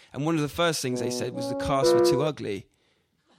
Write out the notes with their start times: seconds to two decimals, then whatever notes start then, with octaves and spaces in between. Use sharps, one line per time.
0.90 B2
1.35 C#4
1.82 F4 B4